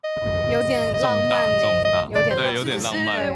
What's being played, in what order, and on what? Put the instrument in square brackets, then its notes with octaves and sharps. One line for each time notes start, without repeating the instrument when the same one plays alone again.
[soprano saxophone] D#5
D#5
D#5
D5
C5